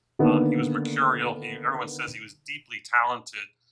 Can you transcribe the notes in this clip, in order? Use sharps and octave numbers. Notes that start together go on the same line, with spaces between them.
D3 D#3 A#3 B3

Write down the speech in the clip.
Uh, he was mercurial. He, everyone says he was deeply talented,